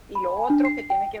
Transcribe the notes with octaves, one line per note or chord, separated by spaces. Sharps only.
B5
G#5
D4
C7
G5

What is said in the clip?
y lo otro que tiene que